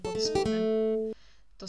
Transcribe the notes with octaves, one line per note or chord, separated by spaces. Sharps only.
A4
A3
D#4
G4
A3